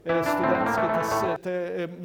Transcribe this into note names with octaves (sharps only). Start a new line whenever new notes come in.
E3 E4
E3 D4
A2 C4
C4
A2
A#3
E3 A3
A3
E3
A3
A2 A3